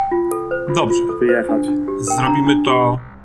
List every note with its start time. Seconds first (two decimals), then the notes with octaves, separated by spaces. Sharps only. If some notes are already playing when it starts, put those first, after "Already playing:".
Already playing: G5
0.11 F4
0.31 A4
0.51 C5
0.70 F4
0.90 F4
1.09 A4
1.29 C5
1.49 D4
1.68 D4
1.88 G4
2.07 A#4 G5
2.18 A5
2.27 D4 A#5
2.47 D4
2.66 G4